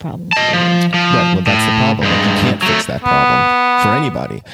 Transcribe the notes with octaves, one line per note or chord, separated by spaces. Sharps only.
D#5 A5
F3
F3
A2
G2 G#3
F#3 A3
B3